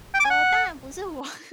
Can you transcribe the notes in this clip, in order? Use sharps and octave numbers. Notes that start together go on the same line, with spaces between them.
G5
D6
G#5
F#5